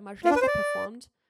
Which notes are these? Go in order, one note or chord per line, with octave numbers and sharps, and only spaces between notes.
F4
D4
B4
C5
D5